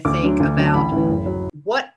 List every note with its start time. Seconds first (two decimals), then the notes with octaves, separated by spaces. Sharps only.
0.05 D2 D6
0.22 D3 F#3
0.40 D2
0.57 D3 F#3
0.65 A5
0.74 A1 B5
0.92 A2 E3
1.09 F#1
1.26 F#3